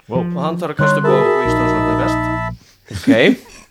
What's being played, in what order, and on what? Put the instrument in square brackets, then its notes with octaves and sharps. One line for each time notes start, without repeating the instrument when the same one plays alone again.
[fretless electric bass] F3
[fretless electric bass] D3 G3 [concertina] D#4 [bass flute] C#5 [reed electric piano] C6 F#6
[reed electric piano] F#4 A#4 [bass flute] G#4 [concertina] E5 A5 B5
[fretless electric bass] A#1 [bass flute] D#4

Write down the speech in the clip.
Wow. og hann tar að kasta upp á vísnámsvarnagast ok.